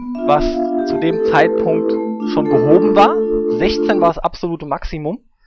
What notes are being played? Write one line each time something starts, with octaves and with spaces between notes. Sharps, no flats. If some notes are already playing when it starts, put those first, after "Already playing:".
Already playing: B3
D4 F4 E5
B3
F5
D4 F4
G4
A3 G4
A4
C4 E4
B4
A3
C4 E4
A3
D4 F4
A3 A4
D4 F4
A3
D4 F4
A3
D4 F4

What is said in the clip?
was zu dem Zeitpunkt schon gehoben war. 16 war das absolute Maximum,